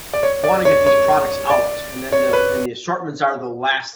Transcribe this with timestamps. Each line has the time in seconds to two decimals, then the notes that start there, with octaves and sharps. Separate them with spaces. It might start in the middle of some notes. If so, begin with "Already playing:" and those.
0.13 D5
0.23 C#5
0.44 D5
0.65 C#5
0.86 C#5
1.50 D5
2.12 C#5
2.33 B4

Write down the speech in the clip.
want to get these products out, and then the and the assortments are the last